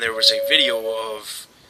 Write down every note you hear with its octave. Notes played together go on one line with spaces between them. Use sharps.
C#5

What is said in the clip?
there was a video of